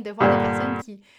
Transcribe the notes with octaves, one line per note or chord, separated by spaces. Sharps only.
G2 A#2 D3